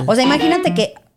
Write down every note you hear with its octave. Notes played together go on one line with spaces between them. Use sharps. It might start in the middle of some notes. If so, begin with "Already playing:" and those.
E2 F3 A3 F4 G4 B5
E2 A#4 F#5
F#4
F3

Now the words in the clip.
O sea, imagínate que